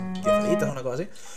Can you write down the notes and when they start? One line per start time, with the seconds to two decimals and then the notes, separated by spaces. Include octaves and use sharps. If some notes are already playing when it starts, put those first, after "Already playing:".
Already playing: F#3
0.25 G#3 D#5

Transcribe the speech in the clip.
10 horitas o una cosa así.